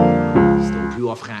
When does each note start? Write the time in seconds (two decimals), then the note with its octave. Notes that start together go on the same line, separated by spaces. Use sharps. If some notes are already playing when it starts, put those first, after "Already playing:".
Already playing: F2 D3 G3 A#3 F5
0.35 C#2 C#3 F3